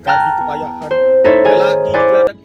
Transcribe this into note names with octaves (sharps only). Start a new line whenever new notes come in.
G5 A5 A#5 F6 F#6
C5
D#4 E4 A4 C5 C#5 E5
D#3 G#4 G#5 F6
E4 C5 D5 F#5 G#5 D6